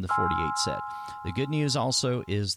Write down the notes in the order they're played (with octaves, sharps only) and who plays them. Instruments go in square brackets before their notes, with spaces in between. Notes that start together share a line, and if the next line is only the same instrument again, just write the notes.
[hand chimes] G#5 C6 E6 F6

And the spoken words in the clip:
the 48 set. The good news also is